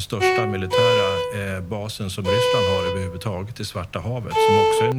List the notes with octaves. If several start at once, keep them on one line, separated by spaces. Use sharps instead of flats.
F#4
B4
B4
A4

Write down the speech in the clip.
största militära eh, basen som Ryssland har överhuvudtaget i Svarta havet som också är en